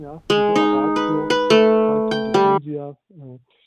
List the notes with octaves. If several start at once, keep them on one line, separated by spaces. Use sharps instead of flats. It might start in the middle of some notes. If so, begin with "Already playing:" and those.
G#3
D#4
B4
B4
A3
G5
G3